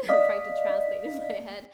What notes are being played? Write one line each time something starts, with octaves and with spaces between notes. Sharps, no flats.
D5 D#5 F5 B6